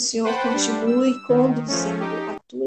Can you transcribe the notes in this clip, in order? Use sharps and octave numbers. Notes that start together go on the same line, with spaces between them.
B4 C5 F#5 G5 A5 B5
G3 D4
E6
D#3
F3 A3 C#4
D#4 G4